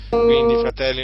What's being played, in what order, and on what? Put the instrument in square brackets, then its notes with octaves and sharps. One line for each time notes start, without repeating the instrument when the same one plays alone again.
[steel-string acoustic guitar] A#3